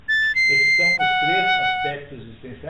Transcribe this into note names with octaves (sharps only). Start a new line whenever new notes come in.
A6
C7
F#5